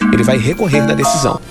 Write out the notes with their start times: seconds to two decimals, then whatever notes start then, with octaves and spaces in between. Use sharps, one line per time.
0.01 G#3 A#3 D#4
0.52 D7
0.73 A3 E4 D5 G#5
1.02 E5 F5 A#5 C#6 D#6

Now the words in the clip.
Ele vai recorrer da decisão.